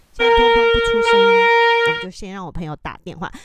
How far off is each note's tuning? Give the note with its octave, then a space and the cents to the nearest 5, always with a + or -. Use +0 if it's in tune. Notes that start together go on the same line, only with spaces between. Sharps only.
A#4 -10
A#4 +0